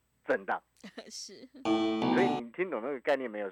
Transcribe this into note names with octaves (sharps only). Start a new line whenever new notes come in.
A2
B1
D3